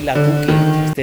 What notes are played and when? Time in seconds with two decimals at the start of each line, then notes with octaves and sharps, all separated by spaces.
0.15 D3
0.48 D#3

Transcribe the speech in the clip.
la cookie. Este